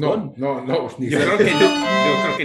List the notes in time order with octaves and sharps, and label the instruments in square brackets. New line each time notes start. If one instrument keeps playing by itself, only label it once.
[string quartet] D4 D#6 F#6
[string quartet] G3 E5 [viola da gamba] C5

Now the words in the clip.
Gun. No, no, ni yo, creo que no, yo creo que